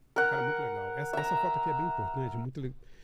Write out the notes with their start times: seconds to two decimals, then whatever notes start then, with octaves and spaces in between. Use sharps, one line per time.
0.16 A#4 F#5
1.13 E5 A#5